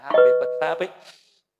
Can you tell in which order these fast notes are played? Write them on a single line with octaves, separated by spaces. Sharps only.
C#6 D#5 B4